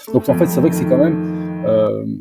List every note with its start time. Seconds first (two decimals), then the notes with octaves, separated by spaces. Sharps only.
0.07 A3
0.29 F2
0.50 A3
0.71 D#3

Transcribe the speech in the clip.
Donc en fait, c'est vrai que c'est quand même euh,